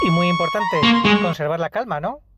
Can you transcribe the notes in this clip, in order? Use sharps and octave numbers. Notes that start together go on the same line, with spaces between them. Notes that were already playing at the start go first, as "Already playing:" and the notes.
Already playing: C#6
A#5
B5
C6
A#3 C#6
C6
G#3 C#6
C#6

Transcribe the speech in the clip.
Y muy importante, conservar la calma, ¿no?